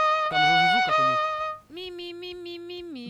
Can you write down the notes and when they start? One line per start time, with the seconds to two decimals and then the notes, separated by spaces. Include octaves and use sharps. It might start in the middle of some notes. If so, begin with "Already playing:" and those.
Already playing: D#5
0.33 F#5
0.91 D#5